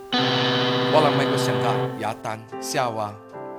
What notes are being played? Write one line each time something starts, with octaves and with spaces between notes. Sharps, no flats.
C3 B3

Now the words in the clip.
我人每個商家牙丹夏娃，